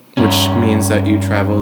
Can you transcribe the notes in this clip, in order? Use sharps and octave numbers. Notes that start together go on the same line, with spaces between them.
G2 C#4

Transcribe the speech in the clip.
which means that you travel